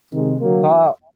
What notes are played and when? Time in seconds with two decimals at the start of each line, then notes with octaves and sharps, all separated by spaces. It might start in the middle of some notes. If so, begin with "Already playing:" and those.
0.11 C3 D#3 G#3
0.40 D3 F#3 A#3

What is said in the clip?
ก็